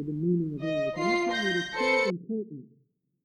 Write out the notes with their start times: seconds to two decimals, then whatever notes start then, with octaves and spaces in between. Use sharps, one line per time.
0.62 D#5
0.97 F4 C7
1.32 G6 A#6
1.74 A4 B4 C5 C#7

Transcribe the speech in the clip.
the meaning of life. And that's why it is so important,